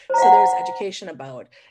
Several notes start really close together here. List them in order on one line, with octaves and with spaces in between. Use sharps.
C5 A#5 F5 F#5